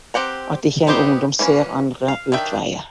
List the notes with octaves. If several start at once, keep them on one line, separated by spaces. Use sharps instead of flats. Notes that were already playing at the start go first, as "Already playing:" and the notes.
C4 G4 F#5 A#5
B3 C4 D#4 G4 C5
E3 A#3 C#4 E4 F#4
F5
D#3 D4 E5 G5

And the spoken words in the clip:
At ikke en ungdom ser andre utveier.